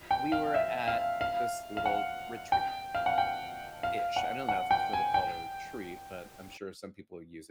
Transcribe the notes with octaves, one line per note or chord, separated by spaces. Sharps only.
G5
F5
E5
F5
F5
F5
F#5
G5
F5
F#5
G5
F5
F#5
F#5
G5
G#5
G5